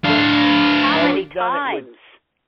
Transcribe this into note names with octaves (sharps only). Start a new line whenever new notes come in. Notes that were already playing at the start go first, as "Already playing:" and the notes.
D4 F5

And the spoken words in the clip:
Tristan. How many Khloe's done it with- times?